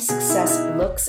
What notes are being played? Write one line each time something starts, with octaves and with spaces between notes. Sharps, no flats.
B2 G#4
E4
D#4
E4